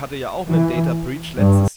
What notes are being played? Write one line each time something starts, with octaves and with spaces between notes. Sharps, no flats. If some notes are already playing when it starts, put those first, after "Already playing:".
E3
G2